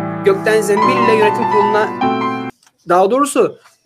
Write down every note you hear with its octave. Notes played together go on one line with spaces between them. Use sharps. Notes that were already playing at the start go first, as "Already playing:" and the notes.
Already playing: A2 E3 G3
B5
B2 G3 D4 C6
C6
B5
A5
A5
B5
A5
B2 A3 C4 G5
C6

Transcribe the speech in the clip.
gökten zembille yönetim kuruluna daha doğrusu